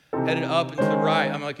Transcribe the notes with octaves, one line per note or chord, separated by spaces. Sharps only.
C3 E3 C4 D#4 A4
D#3 G#3 C#4 C5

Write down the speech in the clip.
headed up and to the right. I'm like,